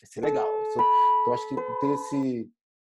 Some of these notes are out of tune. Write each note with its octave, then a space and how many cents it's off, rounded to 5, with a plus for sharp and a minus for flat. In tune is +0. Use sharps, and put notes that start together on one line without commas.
A4 -30
B5 -10
B4 +45